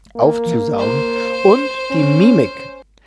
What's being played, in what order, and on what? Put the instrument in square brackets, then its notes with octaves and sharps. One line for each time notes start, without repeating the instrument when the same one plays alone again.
[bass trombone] A#3
[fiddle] C5
[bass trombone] C#4